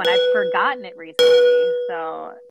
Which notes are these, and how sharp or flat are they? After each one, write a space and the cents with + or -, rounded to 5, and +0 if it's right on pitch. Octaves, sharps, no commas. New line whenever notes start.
B4 +15
B4 -15